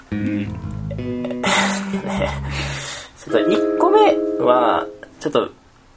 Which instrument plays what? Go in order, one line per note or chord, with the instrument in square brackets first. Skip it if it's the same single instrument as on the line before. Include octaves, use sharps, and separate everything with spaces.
[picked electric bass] G#2
E1
G#1
B2
G3
G3
C#2
[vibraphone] D#4 E4 G#4 C5 D#5 E5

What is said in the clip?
うん、 ちょっと1個目は、ちょっと、